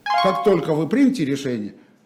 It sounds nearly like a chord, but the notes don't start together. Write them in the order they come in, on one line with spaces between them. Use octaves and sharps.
G#5 C6 F5 C#6